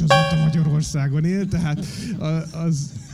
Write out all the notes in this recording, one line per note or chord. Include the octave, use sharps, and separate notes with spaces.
C#5 G5 G6